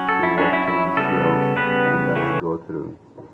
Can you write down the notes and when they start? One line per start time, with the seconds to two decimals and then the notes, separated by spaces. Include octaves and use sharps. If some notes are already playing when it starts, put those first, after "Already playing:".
Already playing: F#3 C#4
0.09 A4
0.23 E4
0.38 F#3 C#4 D4
0.53 E4
0.68 E4
0.97 C#3 G3 B3 A4
1.56 C#3 G3 B3 B4
2.16 C#3 E3 A3 C#4